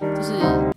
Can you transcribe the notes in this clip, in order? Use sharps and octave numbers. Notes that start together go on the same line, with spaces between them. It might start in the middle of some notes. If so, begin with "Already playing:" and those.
Already playing: D#3 G3 D4
D2 C3 G3 C4 D#4